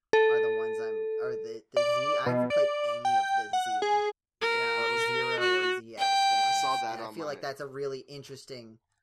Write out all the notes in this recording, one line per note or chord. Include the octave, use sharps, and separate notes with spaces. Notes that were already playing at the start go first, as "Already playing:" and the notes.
A4
D5
B2
D5
G5
F#5
G#4
A#4
F#4
G5